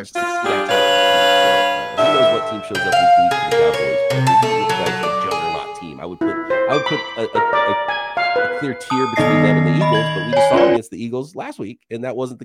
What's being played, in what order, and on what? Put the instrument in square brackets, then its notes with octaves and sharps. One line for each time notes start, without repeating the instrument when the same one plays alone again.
[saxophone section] F4
G3 D4 G4 G#4
G2 B4 C#5 F5
G2 D3 E5
[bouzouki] G5
F5
G#4
A#3
C#5
C3
A5
A3
F#3
F#3
D5
G#4
[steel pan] E4
C5
D6
B5
A#4
D5
G#5
F5
B4
[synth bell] A5 D#6
D#3 B3 D#4 D#5 A#6 C7
D#5 B5
G#6 F#7
C#5 G#5
C#4 F4 B4 D5